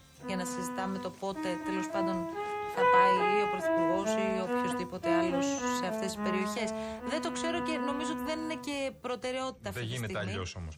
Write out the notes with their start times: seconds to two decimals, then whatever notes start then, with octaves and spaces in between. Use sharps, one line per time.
0.22 B3
1.35 D#4
1.63 D#4
1.92 E4
2.34 G#4
2.77 B4
3.19 G#4
3.62 E4
4.04 A3
4.47 B3
5.03 E4
5.31 C#4
5.60 B3
5.88 A3
6.16 G#3
6.59 A3
7.02 B3